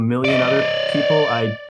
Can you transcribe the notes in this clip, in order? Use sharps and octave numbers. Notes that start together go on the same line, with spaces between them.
D5 D#5